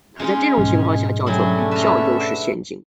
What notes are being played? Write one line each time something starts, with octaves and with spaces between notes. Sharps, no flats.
G#3 C#4 D#4 F4
G#2 B2 F3
D3 F#3 A3 C#4 E4 G4 G#4
B4 E5 A#5